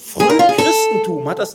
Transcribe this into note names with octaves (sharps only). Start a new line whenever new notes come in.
G#4
A#4
F4
G#4
A4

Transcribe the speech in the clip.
frühem Christentum hat das